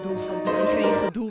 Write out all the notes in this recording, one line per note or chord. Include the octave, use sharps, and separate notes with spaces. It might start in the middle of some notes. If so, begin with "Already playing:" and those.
Already playing: F#3 D5
D#4
D#4
A3 C5 D#5
D4
G3 A#4 D5